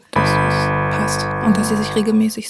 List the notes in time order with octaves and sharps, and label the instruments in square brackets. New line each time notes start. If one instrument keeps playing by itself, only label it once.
[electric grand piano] G1 B5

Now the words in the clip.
dass das passt und mhm. dass sie sich regelmäßig